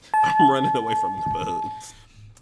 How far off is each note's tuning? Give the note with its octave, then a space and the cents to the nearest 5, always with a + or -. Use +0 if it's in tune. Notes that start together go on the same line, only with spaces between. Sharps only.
A5 -30